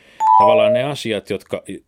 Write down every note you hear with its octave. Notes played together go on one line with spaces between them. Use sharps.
A5
B5
G5
D#5